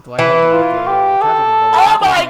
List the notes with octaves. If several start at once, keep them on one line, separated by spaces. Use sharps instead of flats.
E3 E4
F4
G4
A4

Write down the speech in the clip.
Twilight con este muchacho, con Robert ¡Oh my